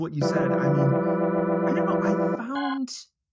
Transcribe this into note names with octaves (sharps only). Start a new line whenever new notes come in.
F3 G3 E4 B4 D5
F#5 G#5 C6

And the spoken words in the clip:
what you said. I mean, I don't know. I found,